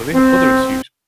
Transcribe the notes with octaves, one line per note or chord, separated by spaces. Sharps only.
C4